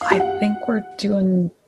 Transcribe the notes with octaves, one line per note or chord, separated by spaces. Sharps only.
F5
G4
F#5